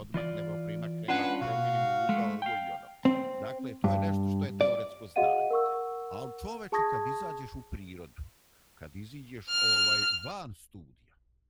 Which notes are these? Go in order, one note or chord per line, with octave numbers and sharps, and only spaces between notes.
E3 F4 D5
C#4 D4 F4 B4 F#5
B2 F#4 F5
G#3 A3
F5 G5
C4
G2
D5
F#4 G#4 D#5 F5 F#5 D#7
A#4 F#5 C#6 E6
G#4 A5 C#6 D#6 G#6 A#6
F6